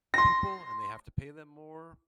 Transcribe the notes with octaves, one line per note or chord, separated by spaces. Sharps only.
C6 A#6